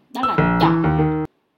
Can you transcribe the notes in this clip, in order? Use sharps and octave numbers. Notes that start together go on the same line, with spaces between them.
E6
A#1
E3
D#2
D#3